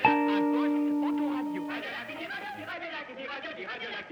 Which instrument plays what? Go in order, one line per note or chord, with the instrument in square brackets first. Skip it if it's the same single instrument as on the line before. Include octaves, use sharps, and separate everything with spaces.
[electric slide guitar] D4 A#4 A5